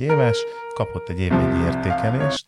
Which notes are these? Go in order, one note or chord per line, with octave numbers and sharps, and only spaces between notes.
A#4
C2 C3 F3
F5
C#5